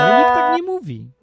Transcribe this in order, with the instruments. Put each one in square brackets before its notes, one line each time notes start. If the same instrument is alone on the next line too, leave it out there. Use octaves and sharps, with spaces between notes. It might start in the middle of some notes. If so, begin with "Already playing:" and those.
Already playing: [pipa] B3 [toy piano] E5